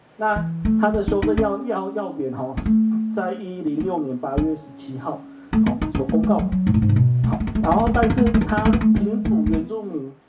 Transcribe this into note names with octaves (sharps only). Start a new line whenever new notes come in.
E3
A3
B3
D#4
D#4
C#4
B3
A3
B3
C#4
A3
B3
D#4
C#4
A3
G#3
F#3
F#3
G#2
A2
G#2
C#3
B2
A3
B3
A3
B3
A3
B3
A3
B3
A3
B3
A3
B3
A3
B3
A3
B3
A3
B3
A3
B3
A3
G#3
A3
A3
B3